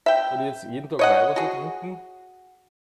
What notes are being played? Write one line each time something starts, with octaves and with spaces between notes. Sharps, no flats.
E5 G5
C#5 D#5 F#5
F#4 G#4